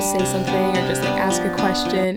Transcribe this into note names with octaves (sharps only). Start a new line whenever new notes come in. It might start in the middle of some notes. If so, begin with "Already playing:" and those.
Already playing: G3 D4
C3
G3 B3 D4
C3 B5
G3 B3 D4
F3
B3 D4
F3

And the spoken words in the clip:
say something or just like ask a question,